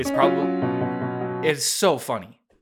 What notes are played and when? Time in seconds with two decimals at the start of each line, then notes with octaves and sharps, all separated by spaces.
0.05 C#4
0.14 D#4
0.22 F#3 C#4 F4
0.42 F#3
0.62 B2
0.81 B2
1.02 B2
1.21 F#3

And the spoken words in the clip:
It's probably it is so funny.